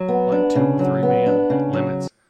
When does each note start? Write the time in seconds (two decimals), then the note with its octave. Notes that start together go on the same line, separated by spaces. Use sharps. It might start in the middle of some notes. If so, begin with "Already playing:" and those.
Already playing: F#3
0.08 B3
0.32 D4
0.55 C#3
0.79 F#3
1.03 B3
1.26 D4
1.50 C#3
1.73 F#3